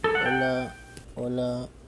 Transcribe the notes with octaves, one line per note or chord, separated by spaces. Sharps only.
A4
F#5
G5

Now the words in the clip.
hola, hola,